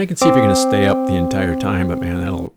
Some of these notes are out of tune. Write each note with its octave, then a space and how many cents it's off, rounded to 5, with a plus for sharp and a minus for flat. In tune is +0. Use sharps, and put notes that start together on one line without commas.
C4 +0 D6 +0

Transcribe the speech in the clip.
I can see if you're going to stay up the entire time, but man, that'll